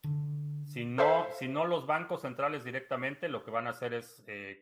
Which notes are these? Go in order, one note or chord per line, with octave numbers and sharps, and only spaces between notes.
D3
A4 C5 E5 F5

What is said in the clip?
Si no, si no los bancos centrales directamente, lo que van a hacer es eh,